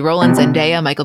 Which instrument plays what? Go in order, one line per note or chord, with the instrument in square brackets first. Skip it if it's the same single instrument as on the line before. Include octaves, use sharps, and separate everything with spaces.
[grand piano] B2
C3
B2